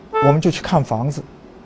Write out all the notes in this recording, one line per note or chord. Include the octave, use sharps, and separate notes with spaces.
A4